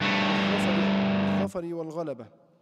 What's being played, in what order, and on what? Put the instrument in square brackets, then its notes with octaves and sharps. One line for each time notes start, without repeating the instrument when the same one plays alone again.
[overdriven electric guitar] G2 A3